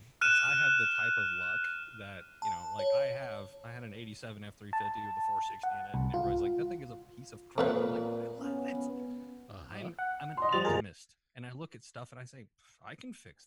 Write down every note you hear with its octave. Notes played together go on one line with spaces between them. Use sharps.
F6 F#6 D#7 E7
A5
C#5
A5
F#5
C2
F4
F2 A#2 A#3 F4 B4
B3 C#4
F#5
D#5 C6
F3 G3 A6 F7
G1 G#4 A#4 A6